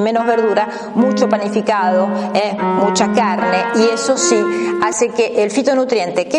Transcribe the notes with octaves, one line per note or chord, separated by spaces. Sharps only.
A#3
G#3
G#3
F#3
G#3
A#3
C#4
F4
F4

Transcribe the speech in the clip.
menos verdura, mucho panificado, eh, mucha carne, y eso sí hace que el fitonutriente, que